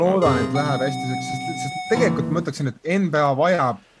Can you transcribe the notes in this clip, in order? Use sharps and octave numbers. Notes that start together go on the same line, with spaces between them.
B1 F#2 C3 G#4
F#5
F2 A#2 E3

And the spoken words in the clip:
ma loodan, et läheb hästi, sest, sest tegelikult ma ütleksin, et NBA vajab